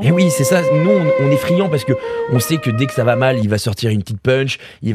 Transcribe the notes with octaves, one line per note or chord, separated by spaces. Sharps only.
C5
C5
A#4
D#5
C5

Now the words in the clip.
Et oui, c'est ça. Nous, on, on est friands parce que on sait que dès que ça va mal, il va sortir une petite punch, il